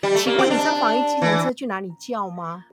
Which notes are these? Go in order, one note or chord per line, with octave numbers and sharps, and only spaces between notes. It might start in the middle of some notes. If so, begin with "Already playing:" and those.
G3
A3
A#3
C4
D4
E3